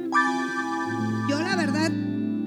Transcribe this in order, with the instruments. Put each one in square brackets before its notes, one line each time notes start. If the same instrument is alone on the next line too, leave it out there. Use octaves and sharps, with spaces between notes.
[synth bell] G#5 B5 D6 G6 A6